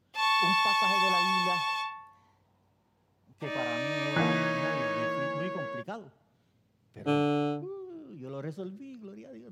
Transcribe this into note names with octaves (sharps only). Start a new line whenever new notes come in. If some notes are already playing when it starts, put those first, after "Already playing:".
A5 C#6
D#4 D5
E3 A#3 C#5
D3